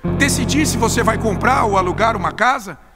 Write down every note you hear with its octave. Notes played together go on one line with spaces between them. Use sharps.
F#1 F3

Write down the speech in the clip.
decidir se você vai comprar ou alugar uma casa,